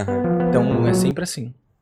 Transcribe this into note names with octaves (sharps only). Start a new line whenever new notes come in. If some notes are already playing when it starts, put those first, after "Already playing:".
B3
F3
B3
G#3
A#2
F#3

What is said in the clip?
Aham. Então é sempre assim.